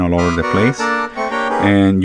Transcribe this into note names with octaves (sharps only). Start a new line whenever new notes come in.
E5 B5 C6 D6 D#6 F6
B3 F#4 A#4 D5 C#6
A#3 D4 A4 A#4 D5 A5
A3 C4 C#6
A#3 D4 G4 C#5 G5 A#5
A#3 C#4 D#4 G4 G#4 B4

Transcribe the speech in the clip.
all over the place. And